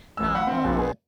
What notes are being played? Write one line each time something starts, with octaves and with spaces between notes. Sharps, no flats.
A1 E6
F5 F#5 B5
C4
A#1
B3 G#4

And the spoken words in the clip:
那呃。